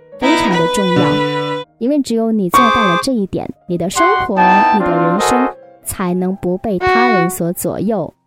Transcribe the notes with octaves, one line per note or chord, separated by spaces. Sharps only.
B3 D#4 E4
B4
D3
G#4 C5 C#6 D6
F#4 G4 F#5 C6
B3 D#4 E4 G5 A5
C4 D4 F4
F#4 A4 A#4 C5 D#5 G#5
F#4